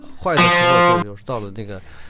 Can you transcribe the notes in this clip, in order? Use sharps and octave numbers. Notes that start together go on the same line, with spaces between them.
F3